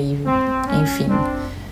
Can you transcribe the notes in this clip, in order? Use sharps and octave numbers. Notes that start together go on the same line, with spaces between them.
C4
C#4
C4 D4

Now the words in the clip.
E, enfim,